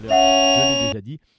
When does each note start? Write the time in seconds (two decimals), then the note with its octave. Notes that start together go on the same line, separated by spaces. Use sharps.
0.11 C#4 E5 F#5 F7